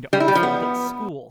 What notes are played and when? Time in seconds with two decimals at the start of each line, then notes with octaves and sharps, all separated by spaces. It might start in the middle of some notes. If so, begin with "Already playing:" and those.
0.13 G3
0.20 E4
0.28 G3
0.35 F3
0.43 B3